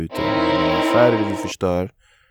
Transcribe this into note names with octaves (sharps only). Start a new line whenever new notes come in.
C4 C#4 D#4 E4 A#4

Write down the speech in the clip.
ute, hur många affärer vi förstör,